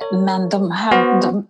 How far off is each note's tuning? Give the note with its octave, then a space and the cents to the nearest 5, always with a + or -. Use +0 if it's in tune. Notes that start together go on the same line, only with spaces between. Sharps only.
A#4 -40 C#5 +10
B3 -15 F#4 +0 C5 +0